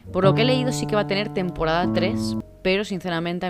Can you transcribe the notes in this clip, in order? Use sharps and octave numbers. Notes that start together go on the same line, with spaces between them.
D3
A2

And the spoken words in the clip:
Por lo que he leído sí que va a tener temporada 3, pero sinceramente a